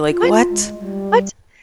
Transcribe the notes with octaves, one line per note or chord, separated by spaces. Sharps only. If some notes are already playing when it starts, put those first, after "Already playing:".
F4
G#3
G3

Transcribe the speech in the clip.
Like what? What? What?